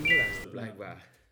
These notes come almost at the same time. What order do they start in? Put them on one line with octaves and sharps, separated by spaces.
D7 F7 B6